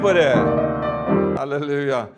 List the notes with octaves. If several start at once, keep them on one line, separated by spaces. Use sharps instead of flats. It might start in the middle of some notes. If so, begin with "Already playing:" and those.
Already playing: F2 C3 D#3 A#3 D5
C5
D2 C3 D#3 A#3 D5
D5
D#5
D5
F2 D#3 G3 C4 D5